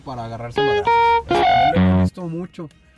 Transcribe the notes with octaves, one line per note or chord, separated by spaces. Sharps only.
G#4
A#4
F4 G#4
F5 F#5
F#2